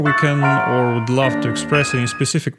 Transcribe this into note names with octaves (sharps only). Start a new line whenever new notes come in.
C#6 E6 F#6 A6
E5 F#5 A#5 C6 F6 D7
D#2 D4 A#6
D#6 G#6 D#7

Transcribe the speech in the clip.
we can or would love to express any specific